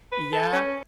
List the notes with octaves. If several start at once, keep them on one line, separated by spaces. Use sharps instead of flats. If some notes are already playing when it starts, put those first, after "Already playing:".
B4
A4
C#4